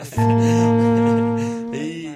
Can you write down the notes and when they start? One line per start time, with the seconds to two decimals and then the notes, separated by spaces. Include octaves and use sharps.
0.17 A2 A#3 A5